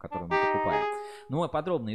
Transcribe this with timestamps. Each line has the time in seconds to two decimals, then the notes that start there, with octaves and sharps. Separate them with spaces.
0.11 D4
0.31 D#4 G4
0.71 G#4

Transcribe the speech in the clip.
которые мы покупаем. Ну, мы подробно